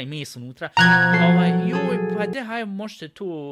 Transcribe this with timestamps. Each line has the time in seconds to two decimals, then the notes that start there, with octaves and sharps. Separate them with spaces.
0.77 B2 F3 A#5 F#6 G#6
1.12 F#3 A4 C7
1.73 G#4 A4